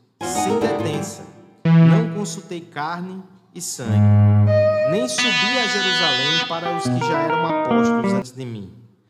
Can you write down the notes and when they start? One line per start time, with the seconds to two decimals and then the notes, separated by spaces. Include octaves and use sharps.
0.21 E2 F4 F#4 C5 G#5
0.35 D#4 F#5 G#5
0.47 C3 A#4
0.61 D3 A3 E4 F4 G4 G#4
0.79 A2 F4
0.93 E3 G3
1.65 E3
3.85 G#2
4.50 D#5
5.19 B3
6.66 G4
6.85 B2
7.01 A#4
7.14 E4
7.30 A#4
7.49 D#4
7.71 A#3
8.04 G3